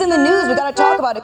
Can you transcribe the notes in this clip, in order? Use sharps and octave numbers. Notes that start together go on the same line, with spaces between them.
F4
G4 B4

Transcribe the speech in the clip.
in the news, we got to talk about it